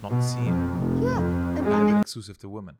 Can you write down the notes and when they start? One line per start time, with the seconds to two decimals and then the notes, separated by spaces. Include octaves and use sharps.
0.10 B2
0.45 F2
0.79 F1
1.14 F2
1.63 G#3